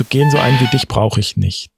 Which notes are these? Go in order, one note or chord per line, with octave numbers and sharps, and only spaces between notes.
A5
G4 B4
A3 B4
F#5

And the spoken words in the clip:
du gehen, so einen wie dich brauche ich nicht.